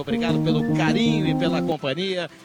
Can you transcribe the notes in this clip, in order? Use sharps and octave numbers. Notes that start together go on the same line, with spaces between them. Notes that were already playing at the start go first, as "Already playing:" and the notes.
A#3
D#3
A#3
D#3
A#3
D#3
C4
F3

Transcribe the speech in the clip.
Obrigado pelo carinho e pela companhia.